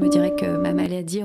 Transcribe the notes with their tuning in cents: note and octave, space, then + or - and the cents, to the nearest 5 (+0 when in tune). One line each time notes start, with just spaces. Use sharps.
D4 -5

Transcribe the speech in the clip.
me dirais que ma maladie